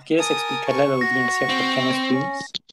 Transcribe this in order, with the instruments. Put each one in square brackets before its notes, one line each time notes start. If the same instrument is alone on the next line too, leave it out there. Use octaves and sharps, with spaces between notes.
[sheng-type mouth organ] A#4 G#5 A5 [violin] D#6
[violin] C#6
[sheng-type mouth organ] F#4 [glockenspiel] A#6
[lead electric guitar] C4
[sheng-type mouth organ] C#4